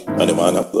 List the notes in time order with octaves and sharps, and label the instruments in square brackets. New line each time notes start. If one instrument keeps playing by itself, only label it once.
[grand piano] G2 D#3 G#3 C4 E4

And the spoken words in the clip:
അനുമാനം.